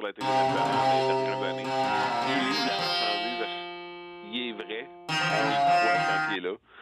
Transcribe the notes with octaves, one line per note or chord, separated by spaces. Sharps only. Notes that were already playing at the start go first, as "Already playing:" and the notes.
C3
C#3
C3
A#2
C3
C3
G#2
C3
A#2
C3
G#3
A#3
G3
F3
D#3
F3
D#3
C#3
F3
D#3